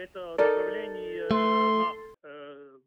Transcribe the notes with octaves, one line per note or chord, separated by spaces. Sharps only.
D#4 A4 A#4 D5
A3 C6